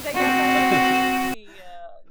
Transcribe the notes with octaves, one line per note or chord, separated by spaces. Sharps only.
C4 F#4